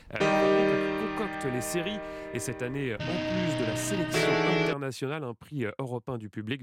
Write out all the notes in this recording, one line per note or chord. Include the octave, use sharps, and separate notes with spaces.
D#3 G3 G4 D#5
B2 D#3 D#4
D#3 E3 D4 E4 F#4 G#4 A4